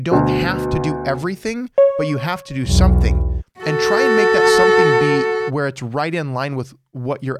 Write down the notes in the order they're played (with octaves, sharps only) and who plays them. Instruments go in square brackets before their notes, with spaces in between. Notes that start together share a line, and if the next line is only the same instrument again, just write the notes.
[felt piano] D2 B2
[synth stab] C#5
[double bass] B1 E2
[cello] F#4 A4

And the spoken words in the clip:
don't have to do everything, but you have to do something and try and make that something be where it's right in line with what your